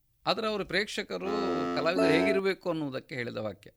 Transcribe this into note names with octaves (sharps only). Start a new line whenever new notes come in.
F2
F#2 C#4 A4 E5